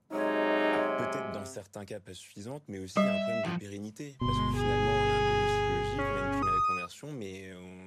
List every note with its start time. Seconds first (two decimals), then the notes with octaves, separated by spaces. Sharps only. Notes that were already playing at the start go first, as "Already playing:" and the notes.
0.12 C3 F#3 G#3 D#4 C#5
2.97 G3 E5
3.45 A2 F3
4.21 G1 B2 C6
4.57 G#4
5.98 C#4
6.43 D#6